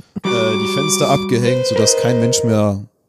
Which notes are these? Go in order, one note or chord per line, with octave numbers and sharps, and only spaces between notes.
G3 F#4 D6
B4 C5
A#4 D#5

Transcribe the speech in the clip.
äh, die Fenster abgehängt, sodass kein Mensch mehr,